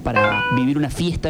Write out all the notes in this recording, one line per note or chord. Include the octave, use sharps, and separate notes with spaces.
C5
F5
B4